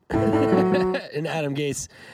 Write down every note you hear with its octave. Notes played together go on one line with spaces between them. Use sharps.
A2
A2
F#3
F#3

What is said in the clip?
and Adam Gase,